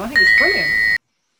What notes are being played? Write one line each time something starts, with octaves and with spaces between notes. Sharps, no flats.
A#6
B6
C#7